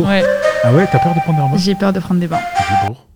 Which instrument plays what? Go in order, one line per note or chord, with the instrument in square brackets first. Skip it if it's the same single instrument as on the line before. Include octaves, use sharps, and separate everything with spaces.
[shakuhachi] C5
D5
D#5
G5
F5
G5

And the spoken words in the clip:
Ouais. Ah ouais, t'as peur de prendre des bancs J'ai peur de prendre des bains. Ok, bon.